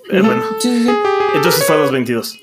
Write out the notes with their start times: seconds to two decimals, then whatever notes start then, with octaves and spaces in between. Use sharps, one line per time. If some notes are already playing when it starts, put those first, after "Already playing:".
0.24 A4
0.88 G#4
1.05 G4
1.20 G#4
1.29 G4
1.36 A4
1.45 A#4
1.52 B4
1.61 C#5
1.68 B4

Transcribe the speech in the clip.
Eh, bueno, Sí, sí, sí. Entonces fue 2022.